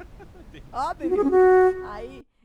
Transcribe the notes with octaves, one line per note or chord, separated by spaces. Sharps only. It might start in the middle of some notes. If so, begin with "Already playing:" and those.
E4
F#4
G#4
C#4
F#4